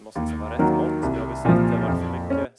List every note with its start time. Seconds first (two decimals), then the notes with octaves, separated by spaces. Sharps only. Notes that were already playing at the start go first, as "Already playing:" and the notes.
0.15 D#2
0.59 D#3 F#3 A#3
1.02 C2
1.45 A#2 F3
1.88 F2
2.30 C#4